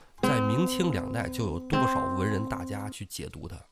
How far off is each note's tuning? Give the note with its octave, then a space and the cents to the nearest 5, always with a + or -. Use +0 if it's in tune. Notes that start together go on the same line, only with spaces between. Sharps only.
C4 -35
C4 +0